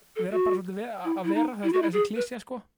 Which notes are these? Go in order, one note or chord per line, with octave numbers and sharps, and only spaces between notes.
A4
F#4
E4
E4
D#4
E4
F#4
E4
G#4
B4